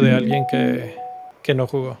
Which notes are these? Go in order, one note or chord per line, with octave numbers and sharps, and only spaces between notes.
B4
A3
F#5
B3 E4
B4
F#5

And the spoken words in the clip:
de alguien que, que no jugó?